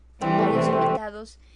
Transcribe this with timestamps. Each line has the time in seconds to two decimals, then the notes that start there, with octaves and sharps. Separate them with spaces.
0.21 E3 G3 C4
0.39 A3
0.55 C3 E3 C4
0.72 C4